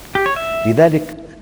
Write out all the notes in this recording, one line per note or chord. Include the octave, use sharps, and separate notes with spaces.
G4
C#5
E5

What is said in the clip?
لذلك